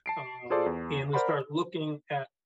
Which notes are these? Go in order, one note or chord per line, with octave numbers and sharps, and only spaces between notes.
A5 C7 D7
F4 G#4 A4 C5 D5
E2
A#4 C5 D5 F#5 B5 C6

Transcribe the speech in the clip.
um, and we start looking at